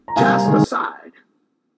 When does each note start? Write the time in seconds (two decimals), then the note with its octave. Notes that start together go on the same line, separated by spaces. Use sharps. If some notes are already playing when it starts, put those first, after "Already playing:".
0.08 A#5
0.16 C3 G3 A#3 F5 G#5
0.45 D#3 G#3